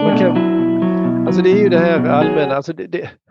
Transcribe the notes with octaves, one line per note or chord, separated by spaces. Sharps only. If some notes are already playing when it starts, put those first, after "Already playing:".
Already playing: D4
B2
F#3 E4
B2
F#3
B2
F#3
B2
F#3
B2
F#3 G#4